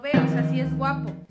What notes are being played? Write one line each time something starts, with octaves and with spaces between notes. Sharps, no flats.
D#3 F3 C4